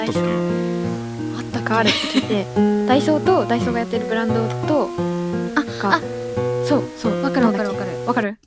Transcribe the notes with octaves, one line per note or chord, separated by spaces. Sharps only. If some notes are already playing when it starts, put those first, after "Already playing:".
Already playing: D#4
F3
A#3
A#2
D#4
A#2
D#4
B2
G#3
A#2
F4
F#3
B3
B2
F4
F3
A#3
A#2
B3
B2
D#4
F3
B3
B2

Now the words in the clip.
あったっけ？あったっけ？があるって聞いて、ダイソーとダイソーがやってるブランドと、あ、があ、そうそう。わかるわなんだっけかるわかるわかる？